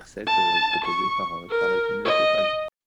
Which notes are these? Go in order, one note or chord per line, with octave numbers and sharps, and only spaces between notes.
A5
C#6
A#4
D#5